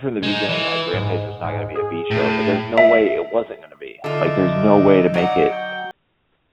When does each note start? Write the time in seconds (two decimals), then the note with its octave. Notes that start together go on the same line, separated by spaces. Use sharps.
0.23 G#3 D#4
0.49 E3
0.94 G#2
1.44 G#2
1.75 G#4
2.11 A2
2.78 E5
4.04 D3 D#4 F4 A4 E5 D6
5.14 F#3 F#4 D5 F#5
5.52 G5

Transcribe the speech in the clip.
from the beginning, like, Rampage was not going to be a B show, but there's no way it wasn't going to be. Like, there's no way to make it